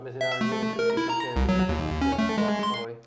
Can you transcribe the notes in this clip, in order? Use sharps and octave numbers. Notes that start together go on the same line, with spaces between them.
E5
A3
A#4
E4
A#5
C2
F#3
D#2
C#4
A3
G#3
C6